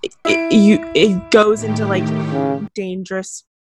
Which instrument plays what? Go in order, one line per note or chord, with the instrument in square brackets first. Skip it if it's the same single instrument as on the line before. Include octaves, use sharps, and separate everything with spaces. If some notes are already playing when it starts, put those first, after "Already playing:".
[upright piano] E4 D7
[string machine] A2 D#3 G4
[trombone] C#3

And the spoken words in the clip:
it, you it goes into like dangerous